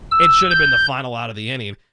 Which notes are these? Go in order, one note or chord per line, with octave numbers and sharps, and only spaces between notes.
E6
G6